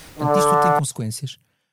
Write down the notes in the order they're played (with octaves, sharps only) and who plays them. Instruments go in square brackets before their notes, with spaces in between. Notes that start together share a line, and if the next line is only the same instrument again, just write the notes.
[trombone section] D3